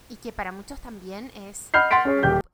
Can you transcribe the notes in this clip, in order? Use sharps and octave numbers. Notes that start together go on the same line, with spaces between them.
D#5 F#5 B5 F6 G6 C7
F#5 C6 A6 B6 D7
C#4 G#4 C#5
D#1 G4 G6